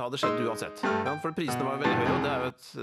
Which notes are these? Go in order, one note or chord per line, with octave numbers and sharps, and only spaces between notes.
G#3 D#4 C6 E6
G2 G3 A3 F6
G5
B2
G2 A#2 D3 E3 G4 A5
C2 F2 G#3